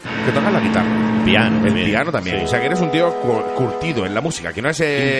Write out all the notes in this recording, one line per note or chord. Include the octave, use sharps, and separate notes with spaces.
B1 A2
G#3 B3 E5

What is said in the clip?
que tocas la guitarra. El piano El también. piano también. Sí. O sea, que eres un tío cu- curtido en la música, que no es eh,